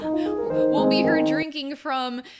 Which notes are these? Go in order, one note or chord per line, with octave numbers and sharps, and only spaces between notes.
D#4
F4
G#4
A#4
D#3 C5
G#3 C4
D#3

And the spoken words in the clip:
we'll be here drinking from